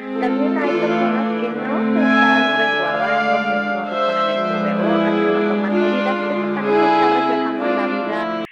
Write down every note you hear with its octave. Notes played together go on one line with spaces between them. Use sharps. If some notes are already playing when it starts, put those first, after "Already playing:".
Already playing: G#3 C4
F4 A4
E3 A3 D4 F4 A4
D3 A3 C4
E5 G#5
D3 A3 D4
D5 F5
G#3 D4
C5 E5
F3 G#3 B3 D4
E4 G#4
G#3 D4
D4 F4
D3 G#3 D4
E4 G#4
G#3 C4
D4 F4
D3 F3 A3 E4